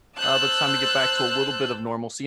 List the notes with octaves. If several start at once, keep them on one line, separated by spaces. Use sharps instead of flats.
C5 A5 E6 F#6 G6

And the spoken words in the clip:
Uh, but it's time to get back to a little bit of normalcy.